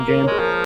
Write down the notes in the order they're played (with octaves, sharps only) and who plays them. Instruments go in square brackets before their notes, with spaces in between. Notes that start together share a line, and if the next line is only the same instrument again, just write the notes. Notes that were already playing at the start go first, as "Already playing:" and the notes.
Already playing: [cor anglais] A#3
[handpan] A#4
C#5
[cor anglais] G#3 [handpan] G#4
[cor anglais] F3 [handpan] A#4